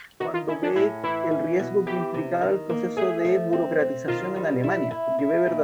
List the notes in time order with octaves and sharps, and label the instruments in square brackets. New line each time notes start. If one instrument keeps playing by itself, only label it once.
[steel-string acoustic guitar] D#3 [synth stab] F#4
[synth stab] F4
[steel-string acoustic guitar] C#4 [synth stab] E4
[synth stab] D4
[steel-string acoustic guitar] A2 [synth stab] E4
[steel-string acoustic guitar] E3 [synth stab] E4
[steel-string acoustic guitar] C#4
B2
[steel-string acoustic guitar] E3 [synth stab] G4
[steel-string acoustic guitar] C3
D#3
A#3
[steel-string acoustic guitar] A3 [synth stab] G#4
[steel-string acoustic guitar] F3
C4
C4
[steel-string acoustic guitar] D#3 [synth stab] F4
[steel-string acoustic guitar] G3
E4
E4
E4
A#2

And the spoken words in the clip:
cuando ve el riesgo que implicaba el proceso de burocratización en Alemania, porque Weber de